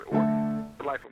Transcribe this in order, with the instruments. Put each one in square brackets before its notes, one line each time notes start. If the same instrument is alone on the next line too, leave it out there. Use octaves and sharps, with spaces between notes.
[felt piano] D3 A3 D4 A4 E5